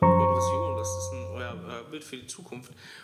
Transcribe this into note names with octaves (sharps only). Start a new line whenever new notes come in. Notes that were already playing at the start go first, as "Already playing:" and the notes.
F#2 F3 C5 A#5 C#6